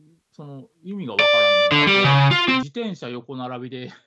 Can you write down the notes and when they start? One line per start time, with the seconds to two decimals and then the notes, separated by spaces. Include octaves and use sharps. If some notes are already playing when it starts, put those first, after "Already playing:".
1.20 D5
1.72 D3
1.87 G3
2.04 C#3
2.31 F4
2.48 C4